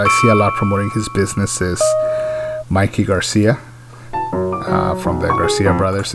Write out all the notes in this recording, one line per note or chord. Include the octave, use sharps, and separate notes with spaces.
C#6 E6 D7
D#5
A5
F#2
D6
F#3
B1
C#6
G#4
F2